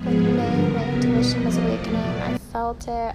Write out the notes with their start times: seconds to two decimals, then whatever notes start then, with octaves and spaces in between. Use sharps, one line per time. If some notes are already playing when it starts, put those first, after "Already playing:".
Already playing: G#2 F3 G#3 B3 G#4
0.26 G2 D3 F3 A#4
0.60 C#3 F#3 B3
0.93 E2 B2 G3 B3 B4
1.26 C3 F3 A#3 D#5
1.59 E2 C3 F3 A3 D5
1.93 A#2 F#3 B3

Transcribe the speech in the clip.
Like May, my intuition was awakening. I felt it.